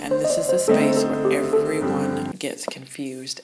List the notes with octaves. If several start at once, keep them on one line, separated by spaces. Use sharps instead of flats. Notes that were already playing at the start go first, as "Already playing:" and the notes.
Already playing: D3 A3 D4
C5
D#5
D5
C5
D3 A3 C4 D#4 A4
A4
G4
A4
G2 D3 F3 C4 G4